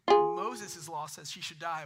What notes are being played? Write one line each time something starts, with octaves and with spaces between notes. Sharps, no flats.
F4 G#4